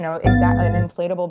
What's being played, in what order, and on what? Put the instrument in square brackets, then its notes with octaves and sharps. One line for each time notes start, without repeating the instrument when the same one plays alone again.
[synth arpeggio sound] A1 G#2 B3 F5 A6